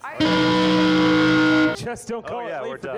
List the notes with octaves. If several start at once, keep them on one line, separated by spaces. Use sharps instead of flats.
D#4 B4